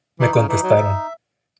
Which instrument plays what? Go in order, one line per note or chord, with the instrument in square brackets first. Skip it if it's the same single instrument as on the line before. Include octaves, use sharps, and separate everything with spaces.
[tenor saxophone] E3 [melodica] D#4
[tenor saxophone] C#3
[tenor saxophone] E3 [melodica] D#4
[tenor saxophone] F#3
[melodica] E5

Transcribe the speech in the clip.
me contestaron.